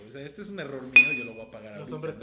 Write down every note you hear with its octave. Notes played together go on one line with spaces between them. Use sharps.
D#7